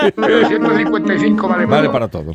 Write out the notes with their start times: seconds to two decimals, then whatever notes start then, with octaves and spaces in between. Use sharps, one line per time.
0.17 A3 D#4
0.39 A#3
0.61 A#3
1.03 G#3 D4
1.19 G#3
1.32 A3
1.47 G#3 A#3
1.57 G#3
1.68 A3
1.79 C#4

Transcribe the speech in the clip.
pero el 155 vale para Vale todo. para todo.